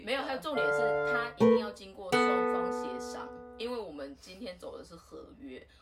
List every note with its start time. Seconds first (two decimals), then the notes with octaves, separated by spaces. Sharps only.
0.56 D3 F5
1.40 A3 A#4 B4
2.12 B3 A4